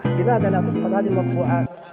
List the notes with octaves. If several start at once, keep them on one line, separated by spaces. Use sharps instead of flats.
C3 G#3 D4 F4 B4
A2 E3 A3 D4 G#4
A3 E4 G#4 B4
B2 A3 C4 F4
B2 A3 C4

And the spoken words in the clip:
لماذا لا تسحب هذه المطبوعات؟